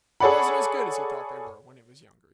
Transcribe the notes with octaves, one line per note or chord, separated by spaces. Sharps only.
G#4 A4 C#5 D5 F#5 B5